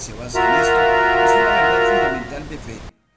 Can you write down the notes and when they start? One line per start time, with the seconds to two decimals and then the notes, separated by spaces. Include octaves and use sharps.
0.35 F4 F#4 A#4 E5 A#5